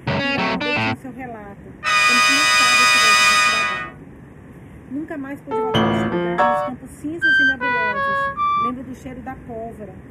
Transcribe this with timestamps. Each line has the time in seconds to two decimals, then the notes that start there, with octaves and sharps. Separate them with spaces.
0.07 C#2 F#2
0.19 C#4
0.38 F#3 A3
0.61 D4
0.76 A2
1.85 C#4 E4 F#4 B4 D#5 D#6
5.51 A4
5.74 A1 D2 A2 F4 F#7 G7
6.12 F3
6.38 D5 F#5 A#5 C#6 E6 G#6
7.23 G6
7.61 B4
7.93 C#5
8.37 D6